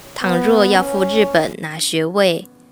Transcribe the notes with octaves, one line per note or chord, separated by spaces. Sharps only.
B3
C#4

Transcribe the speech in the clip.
倘若要赴日本拿学位，